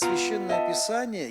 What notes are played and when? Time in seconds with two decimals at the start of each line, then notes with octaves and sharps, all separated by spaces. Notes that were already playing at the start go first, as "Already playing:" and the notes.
0.02 B3 F4 A#5
0.49 D#5 E5 A5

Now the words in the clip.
священное писание,